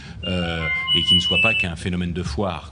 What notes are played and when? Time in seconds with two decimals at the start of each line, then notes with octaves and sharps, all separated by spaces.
0.23 F7
0.40 F#5
0.59 C6
0.86 F#7
1.33 E7